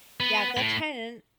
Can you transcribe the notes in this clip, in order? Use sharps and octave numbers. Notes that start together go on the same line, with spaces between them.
B3
A2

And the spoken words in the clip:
雅各差人